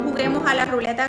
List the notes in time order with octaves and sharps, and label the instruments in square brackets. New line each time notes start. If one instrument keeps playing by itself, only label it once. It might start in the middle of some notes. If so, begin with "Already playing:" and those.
Already playing: [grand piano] G3 G#3 G4 G#4 [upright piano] A#3 F4
[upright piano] E3 [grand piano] G3 G4